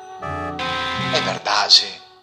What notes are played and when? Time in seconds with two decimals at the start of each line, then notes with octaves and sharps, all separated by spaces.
0.22 F2 D3 G#4 D5 E5
0.60 B3 C4 G#4 C5 G5
0.93 C3 F#3 A3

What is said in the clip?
É verdade